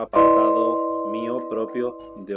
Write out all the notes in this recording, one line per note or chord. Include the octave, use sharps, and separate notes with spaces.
E4 B4 D5 D#5 C6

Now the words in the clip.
apartado mío propio de